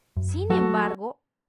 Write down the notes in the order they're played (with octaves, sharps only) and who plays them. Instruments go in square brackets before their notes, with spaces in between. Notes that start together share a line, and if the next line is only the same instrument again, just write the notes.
[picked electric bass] F#2
[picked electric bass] F#3 A3 [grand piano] F#4 A4